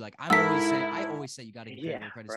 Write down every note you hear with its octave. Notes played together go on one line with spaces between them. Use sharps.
G#2 E4 A4 A#4 E6 B6